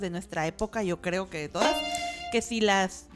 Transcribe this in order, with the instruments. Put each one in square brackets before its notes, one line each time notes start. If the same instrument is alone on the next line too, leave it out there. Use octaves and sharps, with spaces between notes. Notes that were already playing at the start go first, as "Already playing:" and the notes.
[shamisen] D4 D#4 [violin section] F5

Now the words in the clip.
de nuestra época, yo creo que de todas, que si las